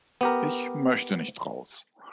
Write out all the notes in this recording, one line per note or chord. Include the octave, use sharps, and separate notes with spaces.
B3 G4 A#4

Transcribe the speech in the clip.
Ich möchte nicht raus.